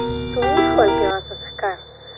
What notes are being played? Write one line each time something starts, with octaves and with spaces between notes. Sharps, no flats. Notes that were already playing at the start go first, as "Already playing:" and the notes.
Already playing: B2 A#4
G4
E4
A#4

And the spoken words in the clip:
Tu hijo el que vas a sacar,